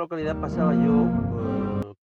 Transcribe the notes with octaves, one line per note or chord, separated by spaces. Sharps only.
F1 D#2 D#3 G3
C2 C3 F3 A#3
C2 C3
G1 F2 C3
G1 G2 G3 C4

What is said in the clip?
localidad pasaba yo eh,